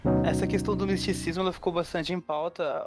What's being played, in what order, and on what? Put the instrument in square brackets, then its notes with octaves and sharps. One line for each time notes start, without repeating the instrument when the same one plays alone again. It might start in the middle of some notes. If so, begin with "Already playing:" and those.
[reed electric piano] D2 B2 F#3 C#4 D#4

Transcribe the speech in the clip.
Essa questão do misticismo ela ficou bastante em pauta.